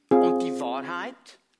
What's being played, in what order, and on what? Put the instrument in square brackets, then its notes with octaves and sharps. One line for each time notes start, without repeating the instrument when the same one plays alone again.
[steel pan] C4 F4 G#4